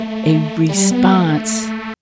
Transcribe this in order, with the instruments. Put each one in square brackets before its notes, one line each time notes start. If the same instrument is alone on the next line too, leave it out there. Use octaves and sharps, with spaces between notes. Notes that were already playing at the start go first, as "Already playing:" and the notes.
Already playing: [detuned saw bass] A3
G3
B3
A3